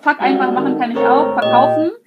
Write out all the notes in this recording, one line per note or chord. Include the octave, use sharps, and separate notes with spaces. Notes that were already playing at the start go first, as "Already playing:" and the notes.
G#2 G3 F#4
D#3 A4
G#1 D2 A3 C4 A#4 C#5
A#2 G4 D#5